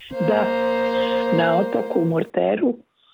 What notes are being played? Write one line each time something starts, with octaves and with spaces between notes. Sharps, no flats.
A#3 C5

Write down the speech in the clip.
Da, na otoku Murteru